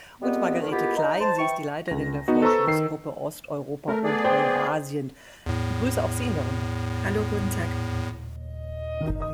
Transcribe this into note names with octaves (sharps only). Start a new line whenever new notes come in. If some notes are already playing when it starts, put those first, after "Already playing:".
A#2 G3 G#3 B3 C4
D2 D#3
G#3 A#3 B3 E4 F4 G4
D#4
C5 A5
E3 E4 G5 C#6
C#2 A#6
B3 D#4 F#4
A4 B4 C5 A#5 C#6 E6
D#3 C7
A3 A#4
B3 G#4 D5
C5 G5
E2 A2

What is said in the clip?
Und Margarete Klein, sie ist die Leiterin der Forschungsgruppe Osteuropa und Eurasien. Ich begrüße auch Sie in der Runde. Hallo, guten Tag.